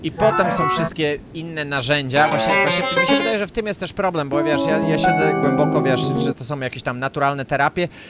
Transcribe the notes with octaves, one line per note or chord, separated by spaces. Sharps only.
C#3 E3
F4 F#5 A5 E6
E3 F#3 G3 A3 A#3
F#4 B5 C#6 E6
E3 A3
A#2
A2
G3
F3
C4
C5
C#4
F4
E4
C#4
G#3
E3
F#5
G4
C4
D#3
F#4
C#3
A#3